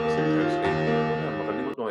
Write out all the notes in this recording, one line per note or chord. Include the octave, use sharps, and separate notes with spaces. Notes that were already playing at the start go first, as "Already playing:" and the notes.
Already playing: D#2 A#3
D#3
F4
D#2
A#3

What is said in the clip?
sometimes like wala makalimot mo.